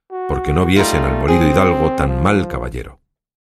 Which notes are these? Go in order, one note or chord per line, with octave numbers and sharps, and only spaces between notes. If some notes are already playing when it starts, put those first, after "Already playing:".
F#4
G3 A3 D#4 F4
C4 G#4
F3